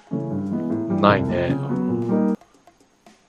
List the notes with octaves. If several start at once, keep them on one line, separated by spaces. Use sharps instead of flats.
C#3 E3 A3 C#4
G2
E3 G#3 B3
A2
E3 G3
C2
C3 F3
C#3
F#3 B3
A#2
G3 A#3 D#4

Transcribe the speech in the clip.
ないね。うん